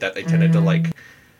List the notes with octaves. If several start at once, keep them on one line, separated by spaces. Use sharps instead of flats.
E3